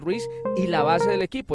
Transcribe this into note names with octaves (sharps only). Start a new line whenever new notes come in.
C3 A#4
G#3 C5
C3 A#4
A#4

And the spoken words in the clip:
Ruiz, y la base del equipo.